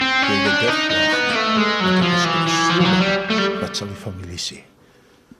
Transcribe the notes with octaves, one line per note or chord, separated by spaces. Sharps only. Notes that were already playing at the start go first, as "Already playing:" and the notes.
C4
C#4
D4
D#4
D#4
B3
A#3
A3
G#3
F#3
F3
E3
E3
F3
F3
F#3
G3
A3
G3